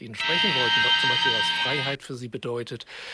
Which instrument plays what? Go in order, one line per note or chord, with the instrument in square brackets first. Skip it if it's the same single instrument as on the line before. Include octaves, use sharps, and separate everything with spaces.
[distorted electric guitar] G#4 E5 [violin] A#5 G6